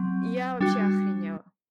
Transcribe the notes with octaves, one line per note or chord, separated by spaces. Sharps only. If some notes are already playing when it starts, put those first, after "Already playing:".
Already playing: F#3 C4
G3 D4 F#4